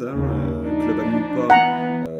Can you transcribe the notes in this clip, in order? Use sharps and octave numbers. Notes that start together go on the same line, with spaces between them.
D#2 C#3
F3 D4 D#4
E3 B3 F#5 A#5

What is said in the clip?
Hein, euh, club ami ou pas,